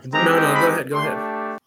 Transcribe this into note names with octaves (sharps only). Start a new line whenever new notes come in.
G#3 C4 D#4 G4 A#5
B5
A3 D4 G4 C6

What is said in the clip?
Continue. no, no, go ahead, go ahead.